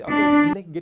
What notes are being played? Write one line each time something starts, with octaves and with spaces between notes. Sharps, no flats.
D4